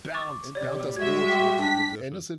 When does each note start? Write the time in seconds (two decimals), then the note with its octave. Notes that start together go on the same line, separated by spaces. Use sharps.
0.14 C#6 D6 A6
0.55 G4 C#5 D5
0.96 G3 G#3 F#4 E5 G#6
1.28 G5 C6 D6 B6
1.58 D4 G#5 B6